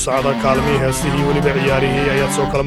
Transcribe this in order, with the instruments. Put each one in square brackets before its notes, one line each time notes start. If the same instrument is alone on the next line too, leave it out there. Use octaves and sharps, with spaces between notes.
[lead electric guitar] C3
B2
A#2
A2
[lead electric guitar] G#2 [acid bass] B3
[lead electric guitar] A2 [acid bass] A#3
[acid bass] E3
[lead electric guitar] C3
[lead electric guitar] C#3 [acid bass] F3
[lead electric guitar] D3
D#3
D#3
[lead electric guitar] E3 [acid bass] F#3
[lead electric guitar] C3
A#2
C3
[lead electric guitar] C#3 [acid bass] G3
[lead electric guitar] D3